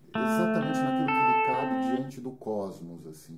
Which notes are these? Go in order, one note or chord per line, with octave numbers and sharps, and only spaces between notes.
A3
C4
A4
C4